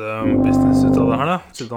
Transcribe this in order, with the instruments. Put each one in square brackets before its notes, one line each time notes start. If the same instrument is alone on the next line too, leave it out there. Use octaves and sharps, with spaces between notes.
[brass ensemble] G1 C4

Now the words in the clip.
det business ut av det her, da. Siden